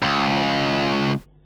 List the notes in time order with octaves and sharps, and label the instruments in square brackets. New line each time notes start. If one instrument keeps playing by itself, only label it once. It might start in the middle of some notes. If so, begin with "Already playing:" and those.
[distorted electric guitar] C#2